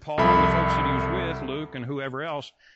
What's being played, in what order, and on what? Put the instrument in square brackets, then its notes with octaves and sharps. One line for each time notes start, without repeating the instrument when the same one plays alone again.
[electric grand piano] C2 F2 A4 E5 B5